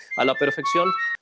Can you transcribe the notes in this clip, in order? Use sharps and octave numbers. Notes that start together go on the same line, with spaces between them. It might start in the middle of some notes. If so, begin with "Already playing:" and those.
C7
A6
C#6
E6
A#6